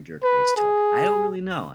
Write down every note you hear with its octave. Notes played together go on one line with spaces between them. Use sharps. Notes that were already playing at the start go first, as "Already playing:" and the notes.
B4
G#4